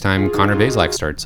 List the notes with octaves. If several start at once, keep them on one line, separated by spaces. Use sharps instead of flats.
F4 G#4
D#4 F#4
F4 G#4